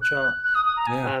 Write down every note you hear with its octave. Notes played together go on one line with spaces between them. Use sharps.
F#6
F#6
D#6
D#6
A#5
G#5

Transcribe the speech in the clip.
chart. Yeah.